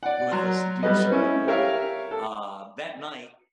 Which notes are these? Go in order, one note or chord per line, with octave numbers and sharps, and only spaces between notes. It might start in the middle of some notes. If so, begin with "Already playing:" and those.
D5 F#5
F#3 A#5 C6
G3 B3 B4 D#5
C4 C#4 E4
G4 A#4 C#5 E5 F5
A4